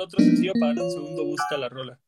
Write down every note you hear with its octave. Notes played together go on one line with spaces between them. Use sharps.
F3 G3 A#3 B3 D4 D#4
A#3
F4 C#5
F#5 G#5 D6 E6 F#6 G6